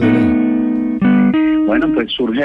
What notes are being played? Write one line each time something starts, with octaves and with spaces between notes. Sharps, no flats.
A3 B3 D#4
G3 B3
D#4